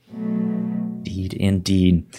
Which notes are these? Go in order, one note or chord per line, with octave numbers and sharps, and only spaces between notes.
B2 F#3 A3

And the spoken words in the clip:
Indeed, indeed.